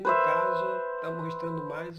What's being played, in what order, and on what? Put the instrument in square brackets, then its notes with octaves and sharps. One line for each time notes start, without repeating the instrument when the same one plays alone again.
[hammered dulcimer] B4 C5 E5